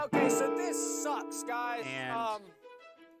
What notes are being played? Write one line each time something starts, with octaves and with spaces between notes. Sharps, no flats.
D4 E4 G4 A4 A#4 E5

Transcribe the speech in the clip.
Okay, so this sucks, guys. And- um,